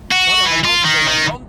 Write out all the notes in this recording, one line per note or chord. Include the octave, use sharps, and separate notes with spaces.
F#4
E3
F4
D#3
D#3